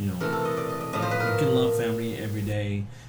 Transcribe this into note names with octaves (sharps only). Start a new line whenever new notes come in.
C3 E3 A3 A#4
A4
D#5
D5
D#5
D#5
A2 F3 A3 D#5
C5
B4
A#4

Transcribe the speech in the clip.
You know you can love family every day